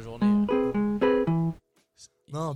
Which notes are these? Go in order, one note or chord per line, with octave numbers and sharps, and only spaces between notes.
G#3
C4 G#4 B4
G#3
C4 G#4 B4
E3